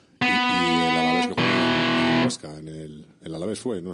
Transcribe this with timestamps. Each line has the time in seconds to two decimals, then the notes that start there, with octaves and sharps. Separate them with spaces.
0.22 B3
1.38 B2 E3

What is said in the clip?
Y, y el Alavés que jugó en, en Huesca, en el, el Alavés fue, no